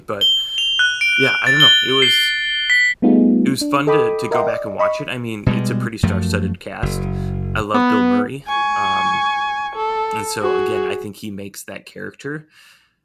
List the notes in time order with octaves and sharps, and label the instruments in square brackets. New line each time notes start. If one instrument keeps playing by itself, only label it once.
[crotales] G7
F7
F#6
D7
A6
G7
C7
B6
[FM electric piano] G3 A3 B3 D#4 F4 G#4
D4
A4 D#5 G5 B5 D6 D#6
A#4 D#5 E5 F#5 G5 C6
D5 D#5
D#5 B5 C#6
[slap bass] B2 G3 G#3
F#2 F3 A3
F#1
[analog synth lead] B3
[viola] G#5 C#6
A4
F#4 G#4